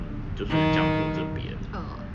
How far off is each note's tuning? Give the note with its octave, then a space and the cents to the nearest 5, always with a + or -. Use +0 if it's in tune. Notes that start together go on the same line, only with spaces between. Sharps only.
D#3 +10